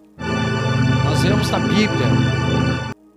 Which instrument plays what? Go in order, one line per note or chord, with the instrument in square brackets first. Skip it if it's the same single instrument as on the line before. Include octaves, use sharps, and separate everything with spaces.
[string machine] E2 A2 C3 A5 D6 F#6